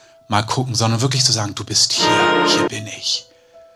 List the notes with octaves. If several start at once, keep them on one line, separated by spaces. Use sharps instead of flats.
D3 F3 G#3 D#4 A#4